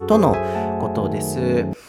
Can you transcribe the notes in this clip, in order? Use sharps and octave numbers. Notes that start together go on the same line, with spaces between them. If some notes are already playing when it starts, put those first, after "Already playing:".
Already playing: F#2 F#4 G#4 A4
F#3 G#4 C5
E5 G#5
A3 F#5 A5
D#3
F#2